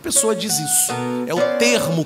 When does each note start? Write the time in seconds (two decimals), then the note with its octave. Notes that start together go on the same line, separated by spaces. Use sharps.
0.16 C#4
0.49 F#5
0.89 B2 B3 A4 A#4
1.36 B3 C#4 C5 D5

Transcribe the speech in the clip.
pessoa diz isso. É o termo